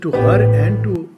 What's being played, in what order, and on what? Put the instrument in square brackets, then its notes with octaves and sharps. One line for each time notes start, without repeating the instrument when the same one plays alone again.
[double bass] A1 A2 [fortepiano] B3 G4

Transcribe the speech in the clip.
to her and to